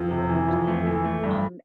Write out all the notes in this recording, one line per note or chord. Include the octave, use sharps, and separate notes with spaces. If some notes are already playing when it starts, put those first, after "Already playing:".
Already playing: F2
C3
E3
F2
A3
E3
A3
G2